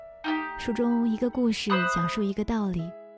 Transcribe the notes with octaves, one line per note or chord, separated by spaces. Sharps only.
D#4 F4 G4
C5 B5 D#6 F#6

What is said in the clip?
书中一个故事讲述一个道理，